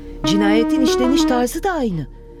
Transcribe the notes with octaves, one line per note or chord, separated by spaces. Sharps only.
D#4
F#4
E4
D#4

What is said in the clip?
Cinayetin işleniş tarzı da aynı.